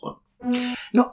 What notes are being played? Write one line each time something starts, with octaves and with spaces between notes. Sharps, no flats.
B3